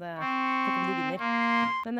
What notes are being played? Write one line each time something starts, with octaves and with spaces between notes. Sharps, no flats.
C4 C#6
A#3 C6